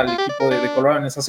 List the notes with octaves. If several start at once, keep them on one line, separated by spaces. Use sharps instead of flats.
F4
G4
D5
A#4
D4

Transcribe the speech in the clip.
al equipo de, Colorado en esas